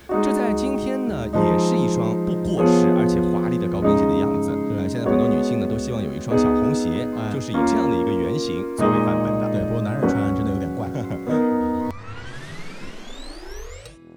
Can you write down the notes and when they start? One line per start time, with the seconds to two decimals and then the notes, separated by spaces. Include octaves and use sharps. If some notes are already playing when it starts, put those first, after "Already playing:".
0.09 G#3 D#4 F#4
1.33 F3 G#3 D#4
2.57 F3 B3 F4 G#4 C#5
3.82 C#3 G#3 D#4
5.06 G#3 B3 F#4 C#5
6.30 B3 D#4 G#4
7.54 A#3 C#4 F4 A#4
8.78 A#2 G#3 D#4 G#4 D#5
10.03 F#3 C#4 F#4 B4
11.27 B3 D#4 A#4